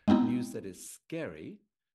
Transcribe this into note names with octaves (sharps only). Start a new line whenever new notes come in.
G#3 B3 C4 D#4 E4